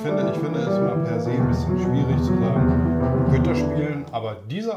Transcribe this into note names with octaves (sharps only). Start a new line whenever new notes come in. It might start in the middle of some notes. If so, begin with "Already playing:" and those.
Already playing: A3
G3
E3
E3
A#3
G3
E3
E3
A#3
B2
E2
E2
F#3
B2
E2
E2
F#3
C3
E2
E2
E3
C3
E2
E2
E3
D3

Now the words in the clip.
finde, ich finde es immer per se ein bisschen schwierig zu sagen, ihr könnt das spielen, aber diese